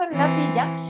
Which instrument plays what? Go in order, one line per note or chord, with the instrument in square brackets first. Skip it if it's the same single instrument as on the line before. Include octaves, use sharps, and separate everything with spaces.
[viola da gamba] E3 C4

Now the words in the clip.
en una silla